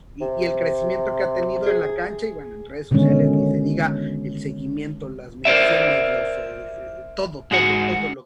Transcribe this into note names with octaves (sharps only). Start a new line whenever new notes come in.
C3
G#4
B2 D3 D#3 G#3 C#4
A#4 C5 D5 E5
G#2 G#3 F#4